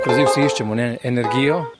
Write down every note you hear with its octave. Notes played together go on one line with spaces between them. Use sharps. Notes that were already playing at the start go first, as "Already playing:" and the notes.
Already playing: C5
A4
G#4
A4
G#4 B4
A#4